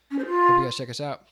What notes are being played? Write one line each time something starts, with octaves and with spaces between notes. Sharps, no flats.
C#4
C5
F4